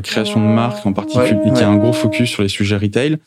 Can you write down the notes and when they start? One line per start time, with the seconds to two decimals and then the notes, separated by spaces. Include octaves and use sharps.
0.12 G#3
1.00 D#4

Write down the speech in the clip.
création de marques en particulier et qui a un gros focus sur les sujets retail.